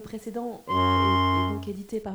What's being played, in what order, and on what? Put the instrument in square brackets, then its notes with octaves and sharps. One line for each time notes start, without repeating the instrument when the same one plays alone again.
[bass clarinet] F#2 [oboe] C6